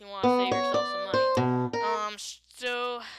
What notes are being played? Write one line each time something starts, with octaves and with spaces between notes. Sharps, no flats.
B3
C#5
D5
C5
B2
A#4